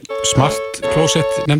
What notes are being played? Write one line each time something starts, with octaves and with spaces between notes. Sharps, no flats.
A4 C#5
D2 C#3 G#3
E2 C#3 F#3 A4 C#5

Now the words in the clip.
Smart klósett